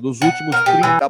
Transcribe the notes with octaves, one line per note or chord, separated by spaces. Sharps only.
F#5
A#4
G4
E3